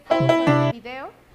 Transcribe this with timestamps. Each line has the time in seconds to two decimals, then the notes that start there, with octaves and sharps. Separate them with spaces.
0.11 E4
0.20 C3
0.29 E4
0.47 C3 D4